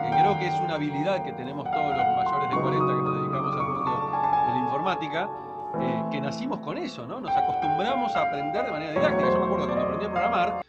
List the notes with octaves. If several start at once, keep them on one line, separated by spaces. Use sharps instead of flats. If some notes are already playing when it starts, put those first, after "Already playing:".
Already playing: F#2 D#3 F#3 A#3 F5 F#5
G5
F#5
F5
F5
F#5
C6
C#3 F#3 B3 D#4 C#6
D#6
D#6
D6
D#6
D6
C#6
A5
G#5
A5
G#5
E3 A3 C4
G5
F#5
G5
F5
F5
D#5
E2 B2 F#3 A3 C#5
C#5
C5
D5
D#5
F5